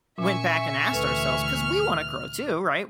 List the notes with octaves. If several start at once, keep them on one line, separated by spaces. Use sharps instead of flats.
A#2 C#4 E5 G#5 C#6
D2 E3 A4 B4 F6